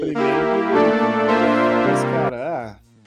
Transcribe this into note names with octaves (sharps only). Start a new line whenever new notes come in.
A#3 E4 G4
A#2 A3 D4 A4 D5
A#3 D4 F4 C5 E5
C3 G3 A#3